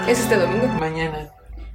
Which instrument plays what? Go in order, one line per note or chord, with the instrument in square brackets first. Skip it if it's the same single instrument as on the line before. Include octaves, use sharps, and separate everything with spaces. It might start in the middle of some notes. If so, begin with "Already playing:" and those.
Already playing: [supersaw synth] C3 F#3 A3 A5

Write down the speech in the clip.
Es este domingo. Mañana.